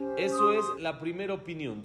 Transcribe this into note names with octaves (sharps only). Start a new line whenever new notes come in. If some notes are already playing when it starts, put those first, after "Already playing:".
Already playing: C#4 G4 C5
C6 D#6
C6 D#6